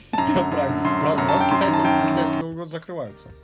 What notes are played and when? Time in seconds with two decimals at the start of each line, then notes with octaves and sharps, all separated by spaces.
0.13 A5
0.18 F#2 A#5
0.35 D3
0.52 F#2
0.69 D3
0.85 F#2 C6
1.01 D3
1.18 F#2 A#5
1.29 A5
1.34 D3
1.40 G5
1.51 F#2 C6
1.62 A#5
1.68 D#3
1.73 A5
1.84 F#2 G5
2.01 D#3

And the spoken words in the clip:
праздник. Правда, у нас китайцы в китайский Новый год закрываются.